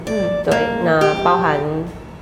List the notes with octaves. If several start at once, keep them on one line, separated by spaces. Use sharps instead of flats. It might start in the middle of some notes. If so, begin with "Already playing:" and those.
D5
A#3
G4